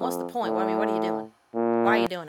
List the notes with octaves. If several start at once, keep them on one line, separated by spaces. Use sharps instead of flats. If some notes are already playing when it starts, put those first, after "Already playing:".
Already playing: F2
A2
A#2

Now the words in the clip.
what's the point well, i mean what are you doing why are you doing